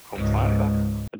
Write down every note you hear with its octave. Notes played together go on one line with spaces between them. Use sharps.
C#2 G#2